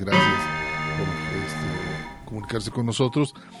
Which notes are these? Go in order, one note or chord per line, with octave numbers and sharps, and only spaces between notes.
D#2 F#3 D#4 B5 G6 A6 C7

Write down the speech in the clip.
gracias por este, comunicarse con nosotros.